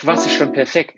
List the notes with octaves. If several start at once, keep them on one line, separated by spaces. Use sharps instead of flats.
A#3 C#4 D#4 E4 F#4